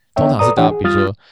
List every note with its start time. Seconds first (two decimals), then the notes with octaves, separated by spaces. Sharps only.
0.16 B3 D4 C#5 E5 G5
0.39 A4 B4 D5 A#5 D#6
0.57 E3 D4 G4 C#5 F#5 G5
0.71 G#4
0.84 G3 F4 D#6 F6 A6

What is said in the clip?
通常是大家比如说